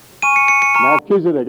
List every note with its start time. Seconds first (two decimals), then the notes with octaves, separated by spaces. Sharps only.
0.22 G#5 C#6 F6 D#7
0.36 C#7
0.48 C#7
0.62 C#7
0.75 A#5 C#6 F6 C#7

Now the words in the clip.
Melchizedek.